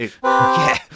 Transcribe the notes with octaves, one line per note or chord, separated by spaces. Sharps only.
C4 G4 B4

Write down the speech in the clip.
If, yeah,